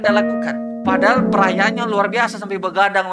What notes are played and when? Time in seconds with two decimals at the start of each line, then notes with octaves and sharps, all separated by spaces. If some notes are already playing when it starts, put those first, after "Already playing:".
0.04 A#3 D#5
0.85 A3 B3 C#4 D4 B4
1.17 F3 F#3 G#3 A3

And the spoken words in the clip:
tidak lakukan. Padahal perayaannya luar biasa sampai begadang